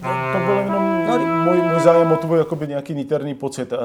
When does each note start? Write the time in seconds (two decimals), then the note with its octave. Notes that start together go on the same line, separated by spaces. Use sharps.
0.04 C3
0.69 E4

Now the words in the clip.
To, to byl jenom no, můj, můj zájem o tvůj jakoby nějaký niterný pocit.